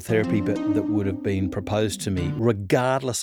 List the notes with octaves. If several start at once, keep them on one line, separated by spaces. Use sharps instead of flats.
F3
C4
D4
D#4
D4
D#4
D4
C4
D4
D#4
C4
A#3
G3
D#3
D3